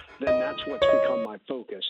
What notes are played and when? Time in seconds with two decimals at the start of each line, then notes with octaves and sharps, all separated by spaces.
0.27 D#5
0.82 C#5
0.89 D#5